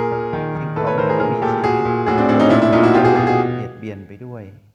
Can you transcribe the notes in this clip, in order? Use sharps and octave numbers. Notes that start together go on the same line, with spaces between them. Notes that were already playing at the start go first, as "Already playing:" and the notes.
Already playing: A#2 G#4 A#4
A#2
D#3
D#3
A2 A4 B4
B4 C#5
A2 A#4 C5
G#4 A#4
A#2 G#4 A#4
A#2 G4 A4
A#2 F#4 G#4
A#2
A2 F#4 G#4
C4 D4
A2 C4 D4
C#4 D#4
A#2 D4 E4
D4 E4
A#2 D#4 F4
E4 F#4
B2 F4 G4
F#4 G#4
B2 F#4 G#4
F#4 G#4